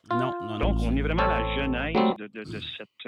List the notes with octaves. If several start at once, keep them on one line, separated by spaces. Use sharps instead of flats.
F4
A1
C4 A4 C#5
F#3 G3 A3 C4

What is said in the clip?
Non, non, non. Donc, on est vraiment à la genèse de, de, de cette,